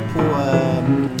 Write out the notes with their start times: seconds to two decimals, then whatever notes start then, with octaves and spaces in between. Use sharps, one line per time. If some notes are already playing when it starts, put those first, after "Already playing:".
Already playing: A2
0.19 A#1
0.53 E3
0.86 C#3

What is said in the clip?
på um,